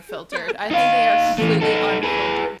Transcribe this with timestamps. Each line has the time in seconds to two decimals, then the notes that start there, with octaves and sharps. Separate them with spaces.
0.71 D#4 F5
1.38 E3 A3
1.61 D#4 A4
2.03 G#4 B4